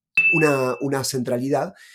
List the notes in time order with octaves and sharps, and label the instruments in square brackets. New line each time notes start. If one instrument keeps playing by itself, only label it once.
[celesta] E7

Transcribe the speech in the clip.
una centralidad,